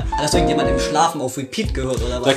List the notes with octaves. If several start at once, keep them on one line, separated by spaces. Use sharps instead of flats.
A5
F3 A#3 D#4 F5
C#5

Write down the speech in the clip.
Hat das irgendjemand im Schlafen auf Repeat gehört oder Da was?